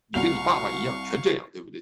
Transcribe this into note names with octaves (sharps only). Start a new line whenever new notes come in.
C2 F#4 F5 C#6 F7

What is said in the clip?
你跟你爸爸一样，全这样，对不对？